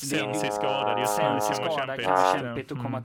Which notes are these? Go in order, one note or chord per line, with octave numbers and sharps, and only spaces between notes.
G#2
F#2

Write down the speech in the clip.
Sensi skadad just Sensi nu kan vara kämpigt. kan vara kämpigt att komma mm.